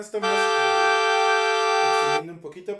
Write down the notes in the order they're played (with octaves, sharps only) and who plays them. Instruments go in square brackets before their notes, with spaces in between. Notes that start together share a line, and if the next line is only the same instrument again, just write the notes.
[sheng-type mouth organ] G4 A4 F5 G5 D6 G6